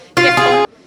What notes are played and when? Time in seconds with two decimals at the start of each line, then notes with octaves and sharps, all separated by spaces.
0.17 F4
0.37 G#4